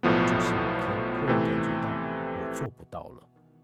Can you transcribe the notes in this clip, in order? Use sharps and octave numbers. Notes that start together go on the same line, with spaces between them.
B1 A2 F3 B3
C3 E3 A3 C4